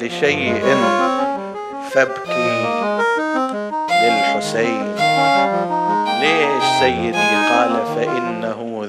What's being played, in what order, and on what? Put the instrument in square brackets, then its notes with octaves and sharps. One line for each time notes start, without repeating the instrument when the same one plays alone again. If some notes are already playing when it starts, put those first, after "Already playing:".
[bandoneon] F3
G2
G#3
[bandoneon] G3 [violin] C#5
[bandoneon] F4
C4
C#4
G3
G#4
C#4
C5
G4
[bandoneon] F3 [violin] D#5
[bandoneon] A#2
A#3
G#3
A#4
D#4
C4
G#3
D#4
[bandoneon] F3 [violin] F5
[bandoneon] C#4
G#3
D#3
C4
G#3
[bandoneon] D#3 [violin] F5
[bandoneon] C#4
G3
F3
D#4
G#3
[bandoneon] A#3 [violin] G5
[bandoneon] G#4
D#4
[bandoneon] C3 [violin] G5
[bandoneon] F2
F3
[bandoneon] G#3 [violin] G#5
[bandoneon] D#4
C4
A#3
D#3
F4
F3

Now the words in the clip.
لشيء فابكي للحسين. ليش سيدي قال فإنه